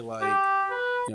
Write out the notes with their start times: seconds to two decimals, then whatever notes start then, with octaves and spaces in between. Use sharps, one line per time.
0.21 G4
0.70 B4